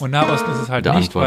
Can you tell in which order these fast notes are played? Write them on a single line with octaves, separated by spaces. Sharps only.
D#4 A3 A#3